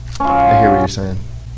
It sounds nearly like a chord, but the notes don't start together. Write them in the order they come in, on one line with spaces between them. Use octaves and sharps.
C#4 F4 F#3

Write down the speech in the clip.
I hear what you're saying.